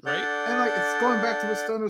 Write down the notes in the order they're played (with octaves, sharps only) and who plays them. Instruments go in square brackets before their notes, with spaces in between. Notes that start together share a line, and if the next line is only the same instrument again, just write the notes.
[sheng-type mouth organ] D4 A4 D5 F#5 G6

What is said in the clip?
right? and like it's going back to what Stoner